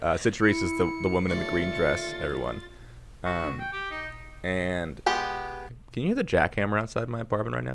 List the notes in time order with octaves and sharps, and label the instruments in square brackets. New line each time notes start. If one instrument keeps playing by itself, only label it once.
[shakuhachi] E4 [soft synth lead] C#7
[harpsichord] D#2 D3 A3 [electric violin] F4 A6 [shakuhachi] E5
[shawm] F#4
G5
G4
D#4
[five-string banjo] G#3 B3 G4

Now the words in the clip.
Uh, Charisse is the, the woman in the green dress, everyone. Um, and can you hear the jackhammer outside my apartment right now?